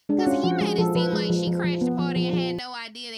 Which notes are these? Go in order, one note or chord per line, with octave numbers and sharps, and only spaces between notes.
G#3 D4
F#4
C#4 F4
F3 F#4
G#3 G#4
F3 A4
F3 B4
G#3
F3
F3
F3
B3
F3
F3
F3